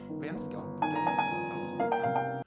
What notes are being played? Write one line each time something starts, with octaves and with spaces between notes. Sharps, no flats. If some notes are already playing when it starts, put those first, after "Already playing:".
Already playing: G1
D#3
G1
G1
D#3 G#5
A#5
G1 G#5
G#5
F2
G1
A#3 F5
G5
C3 F5
G5